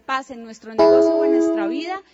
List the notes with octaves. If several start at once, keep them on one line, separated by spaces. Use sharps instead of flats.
E4 G#4